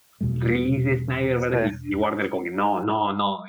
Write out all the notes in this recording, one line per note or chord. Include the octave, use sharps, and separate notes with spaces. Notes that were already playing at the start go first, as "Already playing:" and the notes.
E2 B2 G3 A3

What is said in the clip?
release de Snyder ¿verdad? Sí. y Warner como que no, no, no.